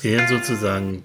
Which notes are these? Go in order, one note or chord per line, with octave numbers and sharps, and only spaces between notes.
A2 F4
F3